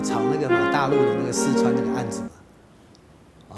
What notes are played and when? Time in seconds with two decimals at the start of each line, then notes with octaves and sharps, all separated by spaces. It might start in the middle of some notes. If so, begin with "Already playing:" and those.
Already playing: D#3 G#3 C4
0.09 G4
0.50 F3 G#3 C#4 F4
0.91 G#4
1.33 G3 A#3 C#4 A#4